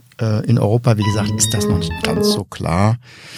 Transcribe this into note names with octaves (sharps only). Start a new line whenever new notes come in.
B5
G#2
A2
A#6
G#3
E2
A5
A3
G#3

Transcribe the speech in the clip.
Äh, in Europa, wie gesagt, ist das noch nicht ganz so klar.